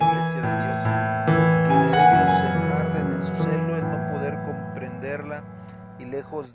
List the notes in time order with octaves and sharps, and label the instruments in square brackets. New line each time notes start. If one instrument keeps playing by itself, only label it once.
[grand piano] E3 G#5
A2
A2
E3
C#3 G#5
F#5
G#5
F#2
G#5
E3
F#2
E3
A2